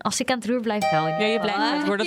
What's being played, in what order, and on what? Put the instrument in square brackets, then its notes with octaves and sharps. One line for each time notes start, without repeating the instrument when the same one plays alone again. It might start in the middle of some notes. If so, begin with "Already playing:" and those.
[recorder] D#5 [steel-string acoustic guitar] G5
[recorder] D4